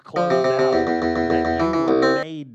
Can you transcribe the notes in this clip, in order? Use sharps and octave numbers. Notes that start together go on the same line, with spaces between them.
F3
C3
C3
C3
E2
E2
E2
E2
E2
E2
E3
E3
C2
C4